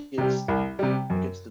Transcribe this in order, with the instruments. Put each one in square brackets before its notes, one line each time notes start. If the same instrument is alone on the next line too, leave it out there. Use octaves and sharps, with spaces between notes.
[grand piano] C3 G3
C2
C3 G3
F#2